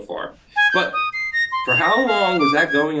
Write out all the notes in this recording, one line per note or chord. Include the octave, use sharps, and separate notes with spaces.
G#5
G6
D#6
C7
A#6
C6
F7
A#6
F5
D6
G#6
G#6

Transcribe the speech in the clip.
far. But for how long was that going